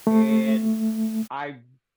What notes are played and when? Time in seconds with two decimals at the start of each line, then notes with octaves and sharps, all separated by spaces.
0.07 A3